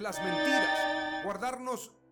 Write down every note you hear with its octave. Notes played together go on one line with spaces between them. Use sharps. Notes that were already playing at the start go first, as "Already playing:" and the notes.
D#4 D5 G5 A6